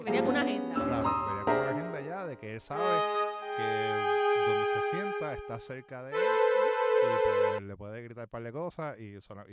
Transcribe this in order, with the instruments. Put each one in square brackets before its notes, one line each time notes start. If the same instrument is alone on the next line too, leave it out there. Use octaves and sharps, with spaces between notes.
[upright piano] F3 G3 G#3 A#3
B3 C#4
D#2 A#2 C#4 E6
A#5 C6 D#6 E6
D4 G4 G#4 A#4 C5 E5
[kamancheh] G#3 D#5
G#4 G5
[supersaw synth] A4 B4 C5